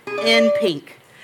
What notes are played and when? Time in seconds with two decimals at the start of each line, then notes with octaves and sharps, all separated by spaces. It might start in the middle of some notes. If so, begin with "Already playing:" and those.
0.07 G#4
0.18 D5
0.28 D5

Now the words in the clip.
in pink.